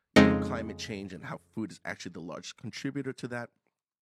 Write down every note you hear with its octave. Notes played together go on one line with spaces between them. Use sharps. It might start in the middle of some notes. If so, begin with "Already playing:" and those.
F2 C#3 G#3 C4 D#4 C#7